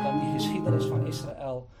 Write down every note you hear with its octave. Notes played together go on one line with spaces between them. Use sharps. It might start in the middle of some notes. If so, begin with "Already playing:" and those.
Already playing: G#3 G#5
D#3
G#3
C3
C3